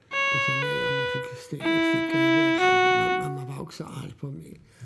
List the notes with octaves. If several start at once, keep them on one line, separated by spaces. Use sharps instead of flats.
C#5
B4
E4
E4
F#4